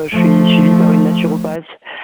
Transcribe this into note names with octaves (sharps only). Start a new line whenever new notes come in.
F3 A3